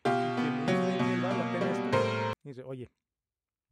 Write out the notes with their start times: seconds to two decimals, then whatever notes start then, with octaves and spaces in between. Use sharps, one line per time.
0.05 B2 F4 G4
0.37 B3
0.68 F#3
0.99 B2
1.31 A#3
1.61 G3
1.93 A2 A#4 C5